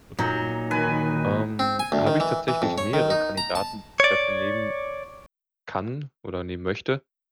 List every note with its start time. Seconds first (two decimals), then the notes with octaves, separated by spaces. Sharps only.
0.19 A#2 F#3 D#4
0.71 D#3 B4 G#5
1.59 C4
1.79 G#5
1.92 D2
2.07 D#3
2.20 E3
2.48 E3
2.62 F2
2.78 C#5
2.93 D#3
3.10 D#4
3.38 A#5
3.55 A5
4.00 C#5 D5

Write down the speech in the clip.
Und warum? Ähm, Habe ich tatsächlich mehrere Kandidaten, die ich dafür nehmen kann oder nehmen möchte.